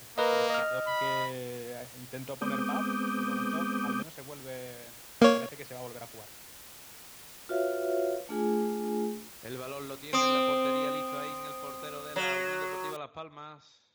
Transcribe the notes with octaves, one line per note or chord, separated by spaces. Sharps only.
A#3 A#4 B4 D#5
D#5 F6
B5
G#3 B3 C4 D6 D#6 G6
A#3 C#5
F4 F#4 B4 C#5 E5 F5
A3 D4 F4 G#4 G#5
C4 D#6 D7
F#3